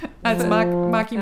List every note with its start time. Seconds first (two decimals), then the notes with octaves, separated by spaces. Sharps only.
0.25 F3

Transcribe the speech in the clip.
Als Mark, Marky ja.